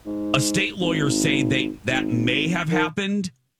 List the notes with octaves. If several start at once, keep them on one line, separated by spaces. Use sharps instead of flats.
G#2
G#1
G#1
D#3